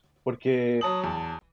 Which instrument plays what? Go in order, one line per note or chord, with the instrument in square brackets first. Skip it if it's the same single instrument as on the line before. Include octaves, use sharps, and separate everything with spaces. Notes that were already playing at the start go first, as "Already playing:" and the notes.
[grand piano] F#3 A5 F#7 [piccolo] D#6
[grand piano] E2 [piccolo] A5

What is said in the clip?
Porque,